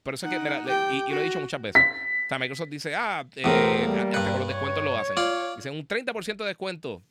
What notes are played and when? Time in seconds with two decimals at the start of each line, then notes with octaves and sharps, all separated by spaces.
0.23 D#4 F#5
0.66 G4 G5
1.11 F#4
1.75 B6
3.44 E2 A2 A#4 C5
3.79 G3 A#3
4.14 G2 B4
4.52 C#5
5.17 F4 D5